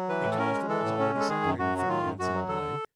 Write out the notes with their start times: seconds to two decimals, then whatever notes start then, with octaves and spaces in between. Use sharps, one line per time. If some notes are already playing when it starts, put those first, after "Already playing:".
Already playing: F#3
0.09 E3 B4
0.24 A2
0.31 A4
0.38 C#4 A#4
0.54 G#3
0.68 E3 A4
0.83 A2
0.99 C#4
1.14 G#3
1.20 A4
1.28 D#3 G#4
1.44 F#2
1.58 F#2 F#4
1.74 F#3 F#4
1.88 D#3 F4
2.03 F#2
2.19 F#2 F#4
2.34 F#3
2.48 D3 A4